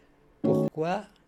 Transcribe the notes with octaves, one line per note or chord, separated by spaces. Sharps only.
D#3 A3 C#4 F#4 C#5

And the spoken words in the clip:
Pourquoi?